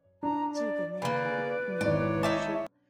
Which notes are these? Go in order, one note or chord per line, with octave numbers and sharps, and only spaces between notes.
D4 A#5
D5
C#3 A#3 B4 D5 B5
G#1 G#2 E4 C#5 D5
D#4 E5 A5 D6